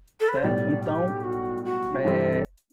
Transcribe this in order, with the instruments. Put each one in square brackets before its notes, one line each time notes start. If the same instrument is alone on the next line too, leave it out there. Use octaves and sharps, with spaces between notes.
[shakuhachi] A4
B4
C5
[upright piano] B1 A2 G3 [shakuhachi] D5
[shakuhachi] G4
F#4
F#4
[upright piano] G2 E3 G3 C4 [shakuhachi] A4